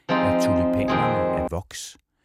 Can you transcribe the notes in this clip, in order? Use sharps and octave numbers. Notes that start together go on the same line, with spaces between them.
F3 G#3 C4 D#4
F2 D#3 G#3 C4 G#4